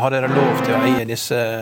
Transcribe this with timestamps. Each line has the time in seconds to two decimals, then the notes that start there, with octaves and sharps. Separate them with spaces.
0.19 A#2 C#3 E3 A3 B3 C4
0.50 C4